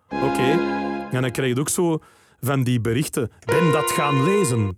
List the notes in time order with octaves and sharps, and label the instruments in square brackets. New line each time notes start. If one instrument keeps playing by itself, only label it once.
[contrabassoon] C#2 [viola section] F4 B4 C5 [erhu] G#5
[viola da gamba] F4 [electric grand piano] A#4 B4